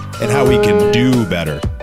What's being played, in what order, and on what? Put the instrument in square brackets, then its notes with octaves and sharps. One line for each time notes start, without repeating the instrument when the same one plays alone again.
[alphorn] G#3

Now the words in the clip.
and how we can do better.